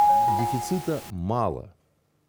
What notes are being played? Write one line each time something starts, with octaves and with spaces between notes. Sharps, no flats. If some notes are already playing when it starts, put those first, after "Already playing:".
Already playing: F#5 G#5
C#5
F4
F#5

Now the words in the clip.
дефицита мало,